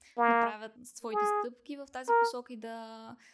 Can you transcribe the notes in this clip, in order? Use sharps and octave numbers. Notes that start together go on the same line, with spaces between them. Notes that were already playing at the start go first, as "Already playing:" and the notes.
A#3
G#4
A#4